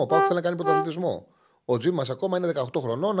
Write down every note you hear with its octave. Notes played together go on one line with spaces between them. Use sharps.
G4
G4